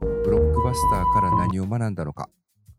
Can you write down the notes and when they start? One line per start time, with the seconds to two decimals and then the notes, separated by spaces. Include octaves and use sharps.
0.02 A1 A#4
0.37 D#2
0.56 B5
0.83 G#1
1.32 A2 C6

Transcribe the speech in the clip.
ブロックバスターから何を学んだのか